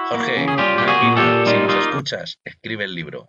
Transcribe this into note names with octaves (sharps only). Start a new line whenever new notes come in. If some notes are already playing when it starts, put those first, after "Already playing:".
Already playing: E4 F#4
A#3
C#3
G#4
G3 F4 G4
A#3 G4
F#4 G#4
A#2
G4 A4
A#2
G3 D#4 F4
A#3 D#4 F4